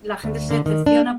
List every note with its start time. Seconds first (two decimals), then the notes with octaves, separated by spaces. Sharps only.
0.24 D2
0.51 D3
0.66 D#3
0.86 D4